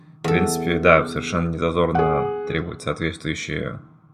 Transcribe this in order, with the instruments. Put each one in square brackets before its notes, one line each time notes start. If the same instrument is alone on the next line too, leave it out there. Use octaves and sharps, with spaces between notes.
[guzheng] E2 A4
[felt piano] G#4 F#5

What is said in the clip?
в принципе, да, совершенно незазорно требовать соответствующие